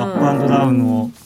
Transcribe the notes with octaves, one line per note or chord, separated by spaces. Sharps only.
A#1 A#2 F#3 A#3 D4
A#2 F#3 A#3 D4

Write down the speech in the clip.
アップアンドダウンを